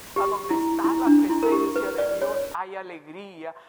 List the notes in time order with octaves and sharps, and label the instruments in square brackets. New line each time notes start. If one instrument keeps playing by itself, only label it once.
[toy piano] G4
E4
E4
D4
E4
A#4
G4
B4
D5
C#5